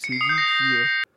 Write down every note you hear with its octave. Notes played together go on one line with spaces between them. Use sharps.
C#7
C7
D#6
G6
A#6